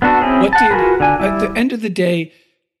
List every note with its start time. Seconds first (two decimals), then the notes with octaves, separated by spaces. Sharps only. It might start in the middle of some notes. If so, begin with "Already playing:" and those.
0.02 B3 D4 F#4 A4
0.22 C4 C#4 E4 G#4
0.53 F#5 A5
0.71 F4 F#4 G#4 A#4 B4
1.00 D3 G#5
1.20 G3 E4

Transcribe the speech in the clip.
What did at the end of the day?